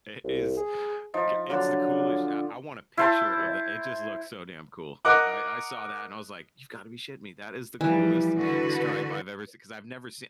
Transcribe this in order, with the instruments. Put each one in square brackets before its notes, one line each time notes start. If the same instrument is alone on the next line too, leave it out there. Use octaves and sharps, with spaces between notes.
[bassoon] C2
G#4
[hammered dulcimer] F3 [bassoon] D#4
[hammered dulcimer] D3 D4 F4 [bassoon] F#3
[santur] E4 C5 A5
[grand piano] A#4 D#5 F#5 D6 F#6
[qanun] E3 [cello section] F3 G3
[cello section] D3 F#4 B4